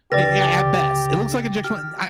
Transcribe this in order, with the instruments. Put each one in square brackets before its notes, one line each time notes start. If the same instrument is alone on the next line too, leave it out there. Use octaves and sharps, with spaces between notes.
[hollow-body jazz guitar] C#2 D3 [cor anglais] G4 [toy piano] B4 D5 [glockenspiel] D6 A6 A#6
[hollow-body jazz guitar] G4 [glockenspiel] F6